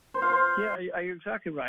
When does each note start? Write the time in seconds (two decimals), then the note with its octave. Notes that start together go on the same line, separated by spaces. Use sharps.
0.14 C5
0.22 F5
0.30 C5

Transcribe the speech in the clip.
Yeah, you're exactly right.